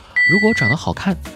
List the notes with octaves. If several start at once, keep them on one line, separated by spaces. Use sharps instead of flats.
B6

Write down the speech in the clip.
如果长得好看，